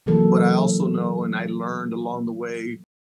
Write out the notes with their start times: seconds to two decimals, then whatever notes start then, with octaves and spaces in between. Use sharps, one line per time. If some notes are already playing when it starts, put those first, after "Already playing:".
0.06 C3 E3 F#3 A#3 A4